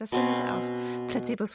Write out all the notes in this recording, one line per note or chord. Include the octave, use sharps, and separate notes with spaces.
B2 C4 C#4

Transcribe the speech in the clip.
Das finde ich auch. Placebos